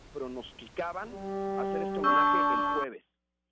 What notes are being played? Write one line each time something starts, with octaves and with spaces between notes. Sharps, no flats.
G3
D4 C#6 E6 G6